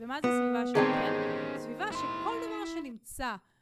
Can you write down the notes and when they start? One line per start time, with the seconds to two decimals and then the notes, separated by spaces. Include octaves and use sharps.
0.24 B3
0.75 D#3 G#3 C4 C#4 G4 G#4 D5 A5
1.92 E4 C6